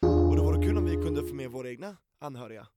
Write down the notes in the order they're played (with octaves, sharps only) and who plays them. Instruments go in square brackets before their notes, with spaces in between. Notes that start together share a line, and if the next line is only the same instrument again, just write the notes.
[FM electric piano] E2 D4 F4 G#4